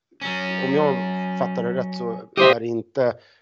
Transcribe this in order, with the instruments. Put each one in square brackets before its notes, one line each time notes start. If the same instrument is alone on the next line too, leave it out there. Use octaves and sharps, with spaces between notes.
[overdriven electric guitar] F#3 C#4
[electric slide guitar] G4 C5 E5 [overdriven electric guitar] D#5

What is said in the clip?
Om jag fattar det rätt så är det inte